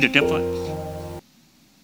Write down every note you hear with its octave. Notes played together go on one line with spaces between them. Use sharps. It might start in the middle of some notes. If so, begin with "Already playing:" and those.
Already playing: C4
F2 A#4
D#3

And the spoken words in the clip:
the difference?